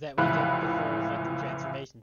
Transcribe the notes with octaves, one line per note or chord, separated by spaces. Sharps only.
F1 C#2 A2 E3 B5 F#6